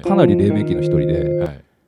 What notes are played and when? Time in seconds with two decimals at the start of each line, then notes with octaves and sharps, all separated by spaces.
0.05 F3 D#5
0.28 D#5
0.50 D#3 F4
0.73 C5
0.95 D#5
1.18 C5